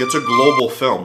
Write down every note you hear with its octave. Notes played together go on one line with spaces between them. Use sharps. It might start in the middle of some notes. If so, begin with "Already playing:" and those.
Already playing: D6
C6